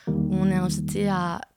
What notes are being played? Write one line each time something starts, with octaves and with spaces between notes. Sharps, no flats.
E2 D#3 G3 A#3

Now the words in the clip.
où on est invité à,